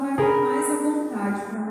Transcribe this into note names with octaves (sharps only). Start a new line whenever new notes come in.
G#4 A#4 B5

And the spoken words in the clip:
vai ficar mais à vontade para